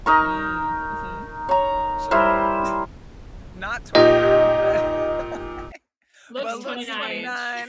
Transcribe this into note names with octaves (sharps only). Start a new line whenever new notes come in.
D#4 A#4 C#6
C#5 A#5
G3 E4 A#4 C5
A#2 D#4 G4 D#5